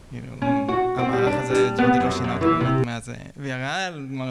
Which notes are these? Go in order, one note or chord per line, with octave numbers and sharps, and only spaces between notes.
C#4
F#4
C4
G3
D4
G3
B3
F#2
F#2
E3
C3